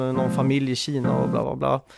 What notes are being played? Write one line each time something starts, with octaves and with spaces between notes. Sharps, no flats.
C2 A#2 F3 G#3 C4
C2 A#2 F3 G#3 C4